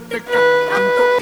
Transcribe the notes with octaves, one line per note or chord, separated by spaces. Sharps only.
B4
B4